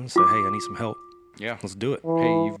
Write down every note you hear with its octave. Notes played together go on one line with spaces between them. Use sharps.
F4 D6
E3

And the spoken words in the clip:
And say, hey, I need some help. Yeah. Let's do it. Hey, you've